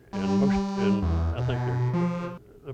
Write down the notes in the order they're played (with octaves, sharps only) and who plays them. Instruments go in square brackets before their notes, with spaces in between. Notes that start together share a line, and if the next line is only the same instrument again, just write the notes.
[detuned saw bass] G3
E2
B2
F3